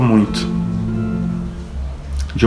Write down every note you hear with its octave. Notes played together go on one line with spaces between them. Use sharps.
F3 A3
A2
F3
A3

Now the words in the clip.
muito, de